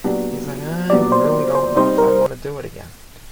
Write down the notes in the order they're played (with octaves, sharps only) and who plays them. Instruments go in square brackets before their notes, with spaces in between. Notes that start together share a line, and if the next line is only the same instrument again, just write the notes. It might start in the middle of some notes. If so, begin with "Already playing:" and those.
[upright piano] A#2 F#3 B3 D4 G4
[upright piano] A#2 F#3 B3 D4 G4 [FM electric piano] D5
[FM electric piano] C5
C5
[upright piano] G3 C4 D#4 [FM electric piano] C5
[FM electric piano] A#4